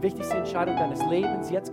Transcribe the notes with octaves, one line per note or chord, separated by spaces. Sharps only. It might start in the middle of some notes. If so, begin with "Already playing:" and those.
D5
A3 E5
C#4
F#5
D3 G#5
D3 G#5
A3 F#5